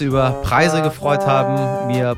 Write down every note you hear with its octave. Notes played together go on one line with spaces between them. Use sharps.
C#3
D#3
G3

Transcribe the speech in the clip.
über Preise gefreut haben, mir